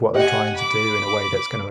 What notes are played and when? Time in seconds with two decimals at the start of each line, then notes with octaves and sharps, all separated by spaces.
0.14 G4 D#5 F#5 G#5
0.55 B5 D6